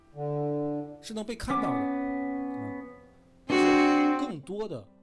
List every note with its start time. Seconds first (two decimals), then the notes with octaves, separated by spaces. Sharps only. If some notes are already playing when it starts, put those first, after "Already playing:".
0.15 D3
1.50 B3 C#4 D6
3.50 C4 D4 F#4 G#4